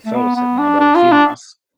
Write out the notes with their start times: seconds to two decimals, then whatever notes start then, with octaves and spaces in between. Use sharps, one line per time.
0.06 A3
0.15 B3
0.36 B3
0.58 D4
0.79 D4
0.95 F4
1.12 D4